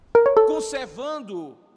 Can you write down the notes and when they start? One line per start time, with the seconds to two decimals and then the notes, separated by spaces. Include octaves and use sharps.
0.15 A#4
0.26 C#5
0.37 A4